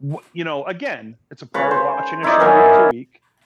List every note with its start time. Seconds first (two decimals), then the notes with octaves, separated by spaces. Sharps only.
1.54 C#3 B4 C#5
1.71 C5
2.23 D#4 E4 C#5 D5
2.39 F#3 B3 A#4 G#5